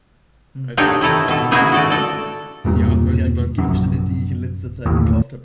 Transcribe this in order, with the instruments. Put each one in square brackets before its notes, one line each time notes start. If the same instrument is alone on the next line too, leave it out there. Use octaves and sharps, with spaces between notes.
[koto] D4 D#4 G4 A4 C#5
D#3 E4 A4 A#5
B2 A4
C#3 D#4 E4 F#4 G#4
F#4 A4 D5
A4 D5
[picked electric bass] E1 G2 A#2
A#1 F#2
G1 D#2 A2